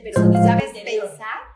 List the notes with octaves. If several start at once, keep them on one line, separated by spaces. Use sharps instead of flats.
A2 F3 G#3 C5
F5